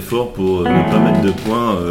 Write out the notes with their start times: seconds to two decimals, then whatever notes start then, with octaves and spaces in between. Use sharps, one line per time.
0.66 B3
0.70 F#3
0.75 E3
0.79 G#3
0.84 A3